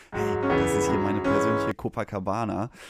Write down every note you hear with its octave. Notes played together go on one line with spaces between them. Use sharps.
G#2 F#3
C#4
E2 C#3 E3 B3
F#2 F#3
G#2 E3 C#4